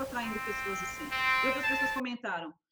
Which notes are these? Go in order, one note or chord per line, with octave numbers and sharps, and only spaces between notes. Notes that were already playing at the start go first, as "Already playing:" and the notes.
C4
C4
A5